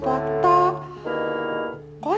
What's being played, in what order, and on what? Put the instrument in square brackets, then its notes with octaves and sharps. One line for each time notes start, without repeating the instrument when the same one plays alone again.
[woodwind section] A2 D3
G2 B2 D#3 A#3 E4 F6